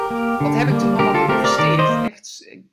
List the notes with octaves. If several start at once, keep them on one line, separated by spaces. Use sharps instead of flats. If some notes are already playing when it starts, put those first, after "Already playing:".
Already playing: G4 A#4
A#3
D3
G3 A#3
D3 G4 A#4
F4 A4
A3 C4 G4 A#4
A#4 D5
D#3 A#4 D5
C5 D#5
A#3